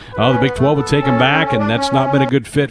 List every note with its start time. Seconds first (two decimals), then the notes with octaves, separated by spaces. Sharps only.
0.13 B4
0.28 C#4
0.43 B3
0.57 A3
0.72 B3 A4
1.01 C#4
1.30 C#4
1.44 C#4
1.59 D4
1.74 C#4